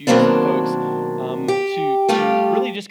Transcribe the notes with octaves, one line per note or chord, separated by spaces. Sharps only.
B2 D#3 F#3 A#3 C4 D4
G4
G3 A3 F4 G4